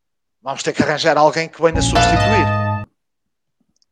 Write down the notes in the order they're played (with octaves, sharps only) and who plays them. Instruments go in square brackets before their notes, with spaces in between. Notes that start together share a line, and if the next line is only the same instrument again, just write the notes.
[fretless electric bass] E1 A#1 C#4
[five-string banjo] A4 B4 F5
[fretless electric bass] G#2 [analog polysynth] D#5 A5